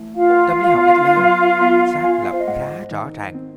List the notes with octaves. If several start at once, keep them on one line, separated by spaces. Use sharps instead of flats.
F4 F5